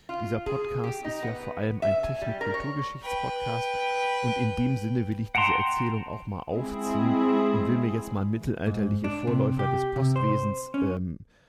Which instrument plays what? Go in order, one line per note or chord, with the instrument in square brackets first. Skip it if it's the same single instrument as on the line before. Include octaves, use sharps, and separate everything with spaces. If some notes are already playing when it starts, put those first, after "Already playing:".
[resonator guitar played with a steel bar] F4
G#4
G4
D#4
B3
E5
G#5
G3
A#4
C#5
[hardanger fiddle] B4 G5
[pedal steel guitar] F#5 G5 A5 A#5 C6
[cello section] G#3 C4 E4 G#4
[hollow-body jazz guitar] G#2
D4
C3
G4
C3
C5
C#4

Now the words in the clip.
Dieser Podcast ist ja vor allem ein Technik-Kulturgeschichts-Podcast und in dem Sinne will ich diese Erzählung auch mal aufziehen und will mir jetzt mal mittelalterliche Vorläufer des Postwesens ähm,